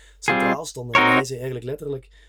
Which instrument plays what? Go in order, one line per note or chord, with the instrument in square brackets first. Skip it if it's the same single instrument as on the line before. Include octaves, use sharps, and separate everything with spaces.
[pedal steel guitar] G3 C4 F4 G#4
C4 D#4 F#4 A#4 C#5